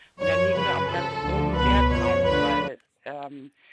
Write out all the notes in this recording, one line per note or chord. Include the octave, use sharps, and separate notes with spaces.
F#2 F3 C#5
F#2 C#3 F#3 B4
F#2 F3 A4
D2 D3 F3
C#2 B2 F#3 B4
F#2 F3 C#5
D2 D3 F3 B4